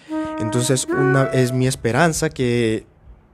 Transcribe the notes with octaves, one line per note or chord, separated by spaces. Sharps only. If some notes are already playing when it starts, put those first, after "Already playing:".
D#4
E4
F#4
E5